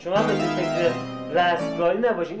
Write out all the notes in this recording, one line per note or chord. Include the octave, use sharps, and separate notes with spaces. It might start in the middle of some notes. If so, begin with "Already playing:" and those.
D#3 G#3 B3 D#4 G5
F5
E5
E5
D#5
B2 G3 C4 D#5
E3 A3 C#4 D5